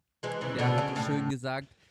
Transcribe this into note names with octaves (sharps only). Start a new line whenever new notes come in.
E3 G#3
C#3 E3
B2 D3
C#3
A2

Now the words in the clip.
der hatte schön gesagt,